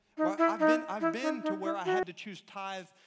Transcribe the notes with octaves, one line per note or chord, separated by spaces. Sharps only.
D#4
E4
D#4
E4
D#4
D#4
E4
F#4